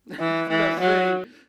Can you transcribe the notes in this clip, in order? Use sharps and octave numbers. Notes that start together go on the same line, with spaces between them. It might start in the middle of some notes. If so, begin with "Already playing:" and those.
E3
E3
F#3